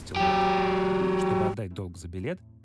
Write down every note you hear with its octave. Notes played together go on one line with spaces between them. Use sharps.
F#3 G4